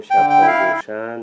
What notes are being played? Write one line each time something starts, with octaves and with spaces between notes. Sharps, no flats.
G5
D3
G5
E4
F5